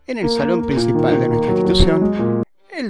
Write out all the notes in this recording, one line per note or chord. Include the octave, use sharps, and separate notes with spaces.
A#3
A#3
A#3
A#2
D#3
D#3
A#3
F#3
F#3
F#3
G#3
A#2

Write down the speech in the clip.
en el salón principal de nuestra institución el